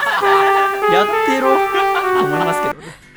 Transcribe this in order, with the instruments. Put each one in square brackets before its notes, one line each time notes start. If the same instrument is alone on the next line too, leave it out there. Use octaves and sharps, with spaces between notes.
[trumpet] G4
G#4
A4
G4
G4
F#4
D4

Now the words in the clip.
やってろ。と思いますけどね。